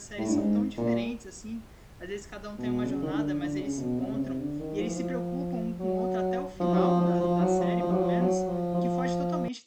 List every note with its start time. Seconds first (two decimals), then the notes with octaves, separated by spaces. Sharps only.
0.18 A2
0.29 G2
0.38 G#2
0.77 A#2
2.58 B2
2.85 C#3
3.02 D#3
3.12 D3
3.39 D3
3.59 C#3
3.79 B2
3.99 C3
4.11 C#3
4.19 C3
4.39 D3
4.60 D#3
4.79 F3
4.88 E3
4.96 F3
5.80 F#3
6.60 F3
6.73 F#3
6.80 F3
7.00 F3
7.20 F3
7.40 F#3
7.60 F3
7.80 F3
7.91 F#3
8.01 F3
8.21 F#3
8.47 F3
8.74 F3